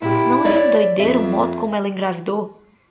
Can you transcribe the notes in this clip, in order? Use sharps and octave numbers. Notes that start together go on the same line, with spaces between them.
A#2 E4 G4
C#5 D5 E5
F2 E5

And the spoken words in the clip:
não é doideira o modo como ela engravidou?